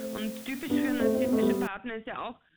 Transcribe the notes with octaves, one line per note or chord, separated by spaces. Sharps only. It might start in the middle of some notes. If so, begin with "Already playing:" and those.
Already playing: A3 C4
B3 D4
A3 C4
C4
B3
A3
G3 B3